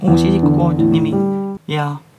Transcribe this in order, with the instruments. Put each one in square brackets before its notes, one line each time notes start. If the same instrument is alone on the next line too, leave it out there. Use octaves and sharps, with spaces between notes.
[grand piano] E2
D3
A2
G3